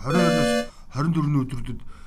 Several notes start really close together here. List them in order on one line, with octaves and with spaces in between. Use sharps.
B4 A#3 D5